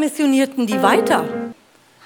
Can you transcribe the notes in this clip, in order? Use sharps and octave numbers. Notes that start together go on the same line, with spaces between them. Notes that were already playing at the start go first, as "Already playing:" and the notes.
C4
A#3
G#3
A#3
A#3